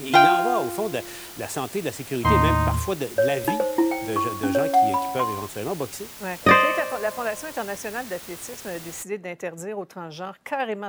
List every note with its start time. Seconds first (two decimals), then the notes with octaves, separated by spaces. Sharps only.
0.14 F4 G5
2.25 D#2 A2 D#4 C6
3.18 C#5
3.48 D#4
3.60 C5
3.78 E4
3.91 G5
4.16 C#6
4.43 C#4
4.55 C#5
4.74 F#5
4.94 B5
5.19 C6
6.46 C5 D5 D#5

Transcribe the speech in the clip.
Il en va, au fond, de la, de la santé, de la sécurité, et même parfois de, de la vie de, ge- de gens qui, qui peuvent éventuellement boxer. Ouais. Vous savez que la, Fo- la Fondation internationale d'athlétisme a décidé d'interdire aux transgenres carrément